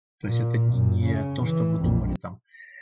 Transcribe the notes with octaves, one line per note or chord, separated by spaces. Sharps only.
A#2
F#2
C#3
E3
A#1 F2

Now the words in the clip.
То есть это не, не то, что мы думали там